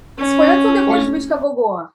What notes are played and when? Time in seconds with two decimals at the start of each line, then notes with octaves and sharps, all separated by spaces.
0.18 C#4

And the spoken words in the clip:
Isso foi antes ou depois Foi. do Bisca Gogô?